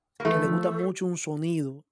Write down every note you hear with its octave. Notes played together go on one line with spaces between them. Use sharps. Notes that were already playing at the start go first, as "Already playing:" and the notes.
A#3
E3 A3
F3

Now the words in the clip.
que le gusta mucho un sonido.